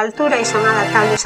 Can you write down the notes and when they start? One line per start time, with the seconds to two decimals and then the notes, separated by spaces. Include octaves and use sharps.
0.10 C3 E3 F5 A5
0.71 G5 B5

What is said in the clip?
altura y son adaptables